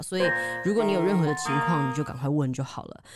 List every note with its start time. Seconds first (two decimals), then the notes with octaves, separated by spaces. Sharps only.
0.20 A#2 C5 G#6 A#6
0.78 D#3 A4 E5 G5
1.26 F#5 C6 A6
1.45 A#3 D#6 D#7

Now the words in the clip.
所以，如果你有任何的情况，你就赶快问就好了。